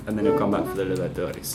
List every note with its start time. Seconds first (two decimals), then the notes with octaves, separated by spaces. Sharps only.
0.21 D2 C#3 E3 B3 D4 A4
0.55 E4
0.63 F#4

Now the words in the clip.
and then he'll come back for the Libertadores.